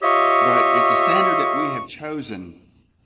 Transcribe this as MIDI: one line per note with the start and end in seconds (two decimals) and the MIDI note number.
0.02 1.82 65
0.02 1.82 67
0.02 1.82 73
0.02 1.82 75
0.02 1.82 76
0.02 1.82 85